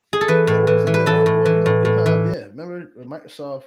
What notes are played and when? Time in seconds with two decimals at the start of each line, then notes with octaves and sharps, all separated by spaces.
0.13 G#4
0.21 A4
0.28 E3 B4
0.47 A2
0.67 E3
0.87 E3
0.94 B4
1.06 E3 A4
1.26 A2
1.45 E3
1.66 A2
1.85 A2
2.06 E3